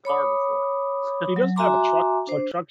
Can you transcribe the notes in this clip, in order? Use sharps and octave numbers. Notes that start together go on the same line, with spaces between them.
C#5 B5 D6 D#6
F#3
F#4 E5 G#5 A#5 C6 D6
D4 C5